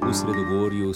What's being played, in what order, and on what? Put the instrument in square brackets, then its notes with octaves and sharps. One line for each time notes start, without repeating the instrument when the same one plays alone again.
[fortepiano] G2 [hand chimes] D6
[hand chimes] A#6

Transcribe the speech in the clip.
v sredogorju